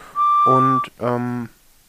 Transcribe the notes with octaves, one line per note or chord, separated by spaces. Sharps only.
D6